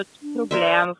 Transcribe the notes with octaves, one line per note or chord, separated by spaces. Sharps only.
D4
A#4 C5 D5 E5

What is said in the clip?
et problem.